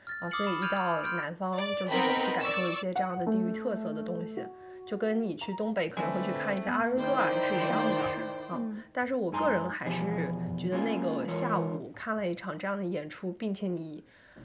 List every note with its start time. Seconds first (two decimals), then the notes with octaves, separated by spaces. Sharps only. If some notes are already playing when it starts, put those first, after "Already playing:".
0.07 F6 A6 A#6
0.31 D6 D#6 F6 C7 C#7 F#7
0.47 B5 E7
0.62 F6 G6 G#6 D7 D#7 F7
0.77 F6
1.04 C6 F6 G6 D7
1.54 D5
1.88 B3 C4 D#4 A#4 G5 B5
2.39 D5 C#6 E6
2.96 F#5
3.27 A3
4.37 F#4
5.41 A#5
5.97 D3 G#3 A3 C4 B4
6.97 D#3 D#4 E4 C5 D5 G5
9.32 F#2 G#3 D#4 G#5 A#5 C6
9.86 E2 B2 F3 G4 G#4
10.72 G#3 A#3 C#4 F4 G#4
11.27 E3 G#3 F4 A#4 C#5